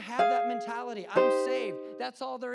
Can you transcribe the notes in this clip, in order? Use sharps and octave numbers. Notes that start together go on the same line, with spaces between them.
G#4 F5
D#4 G4 C5